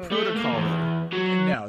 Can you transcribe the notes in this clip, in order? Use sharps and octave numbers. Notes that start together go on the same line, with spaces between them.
A3
A#3
E2
F#3